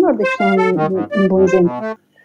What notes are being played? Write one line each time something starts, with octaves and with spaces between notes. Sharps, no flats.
C5
F5
A4
D#3
G#2
D5
F2
C5
B2
A3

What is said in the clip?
nórdicos são um, um, bom exemplo,